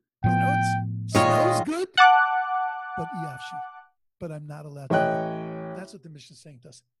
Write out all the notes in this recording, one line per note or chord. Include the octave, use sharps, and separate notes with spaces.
A2 F3 B3 G5
A#2 D#3 G#3 F4 C#5 D#5
F#5 A5 D6 F#6
A1 C#5 D#5 G5 F#6